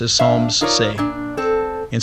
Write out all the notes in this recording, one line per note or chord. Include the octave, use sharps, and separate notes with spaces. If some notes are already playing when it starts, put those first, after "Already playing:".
D4 E5 F5
D#4 F4 A#4 C#5 D5
A#2 D4
C4 A4